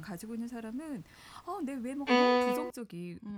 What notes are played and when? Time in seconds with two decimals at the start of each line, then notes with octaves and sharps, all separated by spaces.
2.07 B3